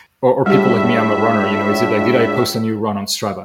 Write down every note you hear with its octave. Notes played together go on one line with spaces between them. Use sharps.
A2 G3 G#3 D4 F4 G4 E5